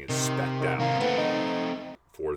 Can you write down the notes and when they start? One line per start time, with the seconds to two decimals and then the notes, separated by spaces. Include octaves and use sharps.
0.09 C3 D#3
0.61 D#3
0.80 C3 D#3 A#3
1.00 A3 B3 C4
1.18 D#4